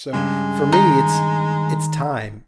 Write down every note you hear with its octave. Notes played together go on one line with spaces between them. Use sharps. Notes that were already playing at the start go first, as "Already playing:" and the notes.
G2 C#3 G#3
D#3 D#4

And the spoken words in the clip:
So for me, it's it's time.